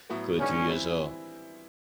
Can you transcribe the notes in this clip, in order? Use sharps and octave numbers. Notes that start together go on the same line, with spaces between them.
A2 F#3 B3 E4
D#3 G#3 B3 C#4 D4
E3 G3 C4 E4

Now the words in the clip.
그 뒤에서